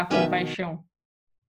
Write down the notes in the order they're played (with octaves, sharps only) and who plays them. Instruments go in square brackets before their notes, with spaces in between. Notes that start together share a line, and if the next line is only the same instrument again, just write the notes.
[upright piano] B2 D#3 [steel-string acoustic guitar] G3 C#4 G4 B4 E5